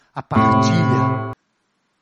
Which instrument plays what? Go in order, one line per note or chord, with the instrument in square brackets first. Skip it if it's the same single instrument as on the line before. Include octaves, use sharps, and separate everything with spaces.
[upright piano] A2 [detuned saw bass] C3